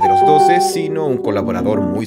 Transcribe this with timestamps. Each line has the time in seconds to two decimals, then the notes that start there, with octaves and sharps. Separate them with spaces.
0.01 A5
0.04 F#4 G5
0.21 G3
0.39 F#4
0.55 G3
0.72 G3
0.90 G3
1.07 F#4
1.24 D4
1.41 A#2
1.59 C2
1.74 D4